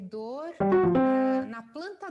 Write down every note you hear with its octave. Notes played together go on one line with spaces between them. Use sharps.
G3
F#4
F3
C4